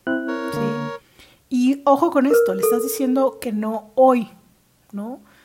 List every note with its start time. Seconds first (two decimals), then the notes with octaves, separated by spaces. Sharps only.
0.07 C4 E4 F#6
0.28 A#4 C#5
0.53 D3 A#3
2.30 A#4 B4
2.63 A4